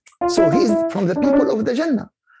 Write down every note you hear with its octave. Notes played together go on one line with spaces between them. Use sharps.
F4
E4
F4
E4
D4
C#4
D4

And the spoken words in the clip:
so he's from the people of the Jannah.